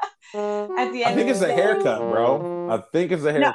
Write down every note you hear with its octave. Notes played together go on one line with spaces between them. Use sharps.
G#3
F#4
G3
G4
A#2
F3